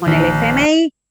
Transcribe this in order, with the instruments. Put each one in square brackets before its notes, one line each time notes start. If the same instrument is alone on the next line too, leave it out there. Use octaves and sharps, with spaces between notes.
[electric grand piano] A#1 [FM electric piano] D#3